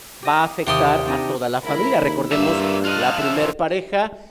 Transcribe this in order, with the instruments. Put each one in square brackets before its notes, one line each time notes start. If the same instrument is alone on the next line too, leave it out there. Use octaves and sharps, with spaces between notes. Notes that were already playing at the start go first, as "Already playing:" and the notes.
[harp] G4 D#5
[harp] D#2 D#6 [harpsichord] C3 G4 C6
[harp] C4 D4 D#4
[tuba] C#2 [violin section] E4 A#4 B5
[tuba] D#2
[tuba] G2 [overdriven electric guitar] A#3 E5 [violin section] F4 E6
[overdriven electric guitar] F4 D#5 [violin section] A5 F6 F#6
[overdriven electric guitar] F3 E5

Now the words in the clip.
va a afectar a toda la familia. Recordemos la primer pareja